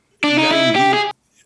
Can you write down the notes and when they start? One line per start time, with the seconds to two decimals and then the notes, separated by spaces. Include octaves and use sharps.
0.24 D4
0.37 D#4
0.51 E4
0.76 G4
0.93 G#4